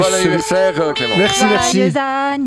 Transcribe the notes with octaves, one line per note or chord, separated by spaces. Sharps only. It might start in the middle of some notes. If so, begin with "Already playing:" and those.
Already playing: A4
A4
G4
F4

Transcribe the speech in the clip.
Bon anniversaire, euh, Clément. Merci, merci.